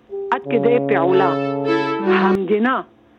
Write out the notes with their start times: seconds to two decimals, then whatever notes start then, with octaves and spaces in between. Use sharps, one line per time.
0.11 G4
0.46 C#3
1.10 A4
1.65 E4 A4
2.00 G3 F#4